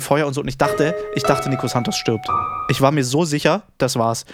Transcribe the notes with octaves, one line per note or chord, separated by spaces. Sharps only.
G#4 D#5
E5 F#5
D6 D#6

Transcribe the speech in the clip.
Feuer und so und ich dachte, ich dachte, Nico Santos stirbt. Ich war mir so sicher, das war's.